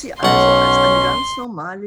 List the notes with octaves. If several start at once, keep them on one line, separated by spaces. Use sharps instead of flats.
B1 C#4 F#5 C6